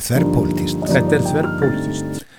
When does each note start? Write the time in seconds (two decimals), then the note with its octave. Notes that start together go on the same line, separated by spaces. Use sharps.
0.15 G2 D3 F3 A#3 D#4
0.82 D#5
0.88 G2 D3 F3 A#3 D#4 D5
1.07 D5
1.25 G5
1.44 F6
1.62 G2 D3 A3 C4 D#4 A6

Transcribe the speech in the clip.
er þverrpolítist. Þetta er þverrpolítist.